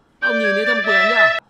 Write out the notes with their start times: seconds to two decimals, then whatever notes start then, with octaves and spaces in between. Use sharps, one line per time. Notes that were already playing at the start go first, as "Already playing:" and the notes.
0.22 D5 G6
0.44 G#6
0.66 A6
0.86 E5 A6